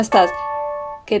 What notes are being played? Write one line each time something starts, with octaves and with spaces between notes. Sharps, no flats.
D5 A5 C#6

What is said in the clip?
estás? ¿Qué